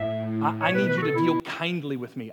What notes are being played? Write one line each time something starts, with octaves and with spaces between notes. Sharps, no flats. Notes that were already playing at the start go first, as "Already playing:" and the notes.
Already playing: A2 E5
B2 C#5
B4
B4
F#4
A4
E4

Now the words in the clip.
I, I need you to deal kindly with me.